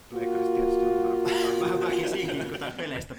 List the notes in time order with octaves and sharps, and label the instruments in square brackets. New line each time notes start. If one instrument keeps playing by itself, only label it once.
[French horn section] A#3 F4 F#4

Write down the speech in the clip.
pleikkarista tietysti jonkun verran puhutaan. Vähän väkisinkin, kun tää peleistä